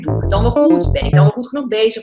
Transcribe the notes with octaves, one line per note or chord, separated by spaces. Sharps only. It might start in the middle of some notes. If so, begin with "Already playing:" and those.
A1
F1
A1
D4
F3
F1
G#1
D3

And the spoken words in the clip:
Doe ik het dan wel goed? Ben ik dan wel goed genoeg bezig?